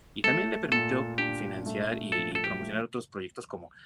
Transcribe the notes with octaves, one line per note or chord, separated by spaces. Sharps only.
A3 A4
A#2 A4
D4 G4
A3
F3 A4
A4
G4
A3